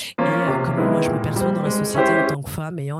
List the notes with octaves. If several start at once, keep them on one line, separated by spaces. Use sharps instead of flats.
F3 A#3 C#4 F4
C3
D#3 G#3 B3 E4
A#2
G3 C4
G#3
C#4 E4 G4 C5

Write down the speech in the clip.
et euh, comment moi je me perçois dans la société en tant que femme ayant